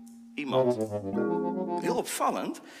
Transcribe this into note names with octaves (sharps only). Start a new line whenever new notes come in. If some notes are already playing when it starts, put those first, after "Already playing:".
Already playing: A#3
C3
B2
A2
G#2
G2
B2 G#3 C4 E4 G#4
F3
F3
F#3
F3
F3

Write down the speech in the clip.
iemand. Heel opvallend,